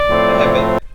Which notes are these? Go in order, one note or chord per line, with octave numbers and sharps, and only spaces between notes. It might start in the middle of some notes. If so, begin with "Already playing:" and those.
Already playing: D5
A2 F3 A3 C4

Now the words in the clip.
é a Rebeca.